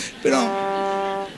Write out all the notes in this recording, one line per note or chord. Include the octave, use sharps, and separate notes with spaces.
G3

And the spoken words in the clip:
Pero,